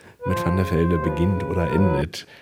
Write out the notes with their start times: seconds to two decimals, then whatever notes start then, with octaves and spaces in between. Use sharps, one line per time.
0.22 B4
0.28 F3 C5
0.47 C#3
0.65 D#2
0.83 D#2
1.02 F3 B4
1.21 C#3
1.39 D#2
1.58 D#2
1.69 A#4
1.76 F#3 B4